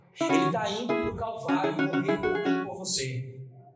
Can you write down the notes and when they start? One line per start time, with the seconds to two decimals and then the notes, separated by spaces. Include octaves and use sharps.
0.21 E4
0.29 C#4 F#4
0.89 E4 G#4
1.48 C#4 F#4
1.64 E4 G#4
1.79 C#4 F#4
1.93 C#4 F#4
2.08 E4 G#4
2.23 F#4
2.35 G#4
2.45 C#4 F#4